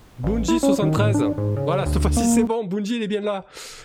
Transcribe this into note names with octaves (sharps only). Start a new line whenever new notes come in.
A1
E4
C#4
D#3
A2
D4
G#2
C#3
D2
A#3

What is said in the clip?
Bungie73. Voilà, cette fois-ci c'est bon, Bungie il est bien là.